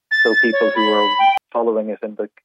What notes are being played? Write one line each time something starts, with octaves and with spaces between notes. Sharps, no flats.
A6
C#5
B5
G5